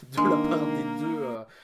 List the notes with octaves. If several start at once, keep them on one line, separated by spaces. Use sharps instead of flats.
D#3 G#3 A#3 D4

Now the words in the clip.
de la part des deux, euh,